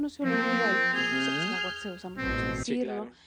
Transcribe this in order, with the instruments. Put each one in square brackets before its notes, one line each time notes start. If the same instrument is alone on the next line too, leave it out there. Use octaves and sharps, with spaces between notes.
[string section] F3 A#3 [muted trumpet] C4
[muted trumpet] G#4 [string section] F6 G6
[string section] A1 B2 [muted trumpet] C4